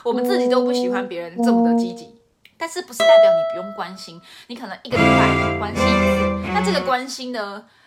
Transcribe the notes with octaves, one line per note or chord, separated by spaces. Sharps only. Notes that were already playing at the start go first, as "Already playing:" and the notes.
B3
A#3
E5
F2 D3 G#3 E4 G4 F5
E2 G3 C5 D5
F#3